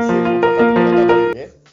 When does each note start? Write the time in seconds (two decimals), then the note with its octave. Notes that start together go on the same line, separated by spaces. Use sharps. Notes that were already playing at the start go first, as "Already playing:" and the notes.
Already playing: A#3
0.09 F3
0.25 F4
0.43 A#4
0.59 A#3
0.76 F3
0.92 F4
1.09 A#4